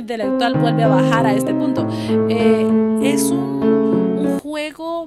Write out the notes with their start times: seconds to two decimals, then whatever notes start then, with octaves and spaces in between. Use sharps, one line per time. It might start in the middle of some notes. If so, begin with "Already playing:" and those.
0.23 C4
0.54 D#3
0.84 C4
1.16 C3
1.47 D#4
1.77 A2
2.08 A3
2.39 A3
2.69 A3
3.01 C#3
3.31 C#3
3.62 A3
3.92 F#3
4.24 C#4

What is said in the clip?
intelectual vuelve a bajar a este punto. Eh, es un un juego